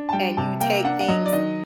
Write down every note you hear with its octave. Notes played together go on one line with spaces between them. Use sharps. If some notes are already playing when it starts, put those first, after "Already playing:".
Already playing: D4
A5
G3 G5
C3 A5
A#3 G5
D4 F#5
F#5
F#3 D#5
D5
D#3 D#5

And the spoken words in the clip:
and you take things